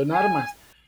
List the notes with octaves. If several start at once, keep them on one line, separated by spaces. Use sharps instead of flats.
G#5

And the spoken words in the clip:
en armas.